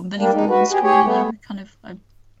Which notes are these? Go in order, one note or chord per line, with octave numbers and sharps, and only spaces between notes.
G3 A#3 D4
G#3 D#4
F#4 B4
G4 G#4
G4 G#4 C#5
A3 B3